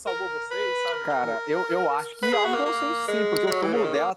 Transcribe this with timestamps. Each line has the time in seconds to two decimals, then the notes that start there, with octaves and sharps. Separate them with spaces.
0.07 A#4
0.51 B4
0.93 A#4
2.23 B4
2.33 G#4
2.44 F#4
2.54 A#3
2.65 A#3
3.08 G#3
3.47 G#3
3.51 F#3
3.62 E3
3.73 C#3
3.83 D#3
3.94 A#3